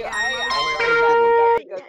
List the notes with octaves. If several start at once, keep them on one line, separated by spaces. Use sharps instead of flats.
A#6
C6
A#4